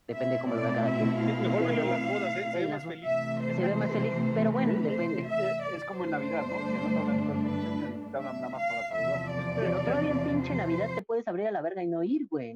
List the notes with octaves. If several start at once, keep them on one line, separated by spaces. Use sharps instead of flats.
B2 A3 C4 E4 E5
D5
E5
F5
C3 E3 A3 E5
C5
B4
C5
E5
D5
G2 D3 A3 D4 C5
B4
E5
F5
E2 C3 F3 E5
D5
C5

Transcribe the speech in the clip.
Depende de cómo lo vea cada quien. Sí, mejor verlo en las bodas, ¿eh? se ve más feliz. Se ve más feliz, pero bueno, depende. eh, eh, Es como en Navidad, ¿no? Que no te hablan todo el pinche año y te hablan nada más para saludar. Pero todavía en pinche Navidad te puedes abrir a la verga y no ir, güey,